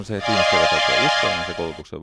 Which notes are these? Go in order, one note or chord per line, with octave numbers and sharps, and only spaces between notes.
D5 D#5 F5 G#5 C6